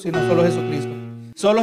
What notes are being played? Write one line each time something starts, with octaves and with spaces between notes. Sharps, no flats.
A#2 F#4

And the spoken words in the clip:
sino solo Jesucristo. Solo